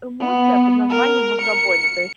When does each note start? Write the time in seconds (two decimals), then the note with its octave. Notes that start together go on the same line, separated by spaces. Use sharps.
0.20 B3
0.90 A#4
1.42 C#7